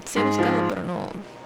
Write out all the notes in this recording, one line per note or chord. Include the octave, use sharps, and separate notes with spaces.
G#2 G#4
F3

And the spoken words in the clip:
Sí he buscado, pero no,